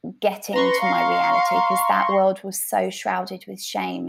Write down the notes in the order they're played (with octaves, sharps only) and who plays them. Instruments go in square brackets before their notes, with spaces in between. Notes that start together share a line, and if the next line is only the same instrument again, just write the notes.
[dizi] B4 [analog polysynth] A#5 C6 C#6
[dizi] F5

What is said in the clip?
getting to my reality because that world was so shrouded with shame.